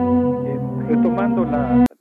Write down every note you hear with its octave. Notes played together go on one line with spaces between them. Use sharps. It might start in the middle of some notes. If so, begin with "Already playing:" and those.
Already playing: F#2 B3
C#2 C3
A#3
C2 B2 B3